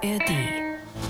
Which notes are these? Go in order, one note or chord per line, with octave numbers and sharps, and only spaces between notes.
E4
C4
D#4